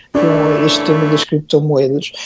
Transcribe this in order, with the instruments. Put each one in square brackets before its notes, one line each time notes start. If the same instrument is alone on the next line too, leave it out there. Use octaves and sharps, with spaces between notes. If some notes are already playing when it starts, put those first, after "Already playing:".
[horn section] F#2 C#3 E3 A3 [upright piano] D4